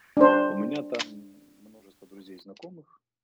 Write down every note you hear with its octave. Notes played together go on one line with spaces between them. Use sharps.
D4 C5